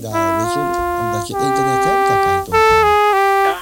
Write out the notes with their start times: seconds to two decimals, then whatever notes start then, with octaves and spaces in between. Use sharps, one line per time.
0.14 E4
0.44 F4
1.33 G4
2.53 A4
2.83 G#4
3.13 G4